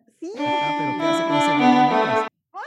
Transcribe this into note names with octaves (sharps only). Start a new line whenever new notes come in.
D4
E4
D4
B3
A3